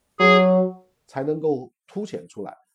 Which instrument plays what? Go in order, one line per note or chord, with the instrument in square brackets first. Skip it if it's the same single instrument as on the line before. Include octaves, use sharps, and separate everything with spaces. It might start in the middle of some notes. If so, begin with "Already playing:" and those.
[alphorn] F#3 [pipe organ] G#4